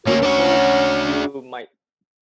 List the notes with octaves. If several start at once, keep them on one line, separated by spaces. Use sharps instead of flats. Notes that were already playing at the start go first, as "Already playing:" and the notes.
D2 A#3 C#4
D4 F#4